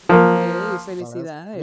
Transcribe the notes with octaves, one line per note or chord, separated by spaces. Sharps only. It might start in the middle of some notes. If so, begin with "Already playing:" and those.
F3 A#3